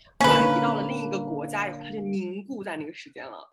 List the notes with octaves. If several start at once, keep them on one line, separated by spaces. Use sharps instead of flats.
D3 A#3 C#4 B4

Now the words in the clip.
转移到了另一个国家以后，他就凝固在那个时间了。